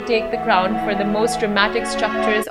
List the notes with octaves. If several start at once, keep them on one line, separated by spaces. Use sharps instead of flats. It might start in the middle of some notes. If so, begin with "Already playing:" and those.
Already playing: G#3 B3 F#4 A4
E5
E3 A3 E4 F#5
F#5
F#5
G#5
F#5
G#5
F#5
G#5
A3 C#4 F#4 C#5 G#5
F#5
G#5
E5
F#5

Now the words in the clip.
take the crown for the most dramatic structures